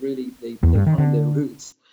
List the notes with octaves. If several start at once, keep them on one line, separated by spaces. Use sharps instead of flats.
E2
G2
D#3
D3